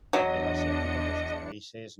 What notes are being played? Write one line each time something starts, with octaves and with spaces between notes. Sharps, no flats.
E2 F#3 D4 D#5 C#7